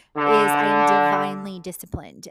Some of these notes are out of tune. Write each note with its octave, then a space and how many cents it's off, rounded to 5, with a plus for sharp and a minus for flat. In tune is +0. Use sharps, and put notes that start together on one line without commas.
D3 -10